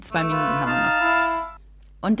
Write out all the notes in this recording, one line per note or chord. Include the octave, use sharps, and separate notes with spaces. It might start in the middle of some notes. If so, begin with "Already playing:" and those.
A3
F4 B4
D#4 F5 A5
E4